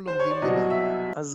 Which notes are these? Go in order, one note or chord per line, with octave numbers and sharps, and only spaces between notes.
C5
C#5
D5
C2 B2 F#3 D#5
E5